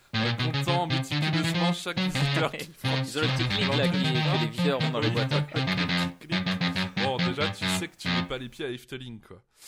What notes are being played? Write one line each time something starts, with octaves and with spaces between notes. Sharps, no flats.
A2
A#2
B2
C#3
C#3
C3
D3
D#3
E3
E3
F3
F#3
C3
C#3
C3
B2
C3
B2
G2
F#2
B2
F3
F#3
D#3
D#3
D3
D#3
F3
D#3
A#2
C3
D3
C3
F#2
F2
F2
F#2
F#2
F2
F#2
G2
F2
G2
F#2
F2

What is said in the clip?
euh, comptant méticuleusement chaque visiteur qui franchit. Ils ont le petit clic là qui, que les videurs ont dans les boîtes. ouais. Avec le petit clic. Bon, déjà, tu sais que tu mets pas les pieds à Efteling, quoi.